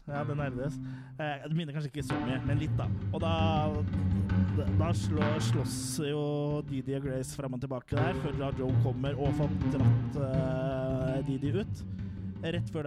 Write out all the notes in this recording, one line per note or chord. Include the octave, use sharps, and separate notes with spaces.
C3
A#2
C3
C3
D3
C3
A#2
C3
A#2
G2
G2
F#2
G2
D3
G2
G2
F#2
G2
F#2
G2
G2
A2
G2
G2
A2
A#2
C3
D3
D3
D3
A#2
C3
D3
D3
C3
A#2
D#3
D3
F#2
C3
A#2
D3
D#3
D3
C3
D#3
D3
A2
G2
F#2
G2
F#2
G2
A2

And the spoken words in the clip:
Ja, det nerdes. Uh, det minner kanskje ikke så mye, men litt, da. Og da, da slå, slåss jo Didi og Grace fram og tilbake der, før da Joe kommer og får dratt eh, Didi ut. Rett før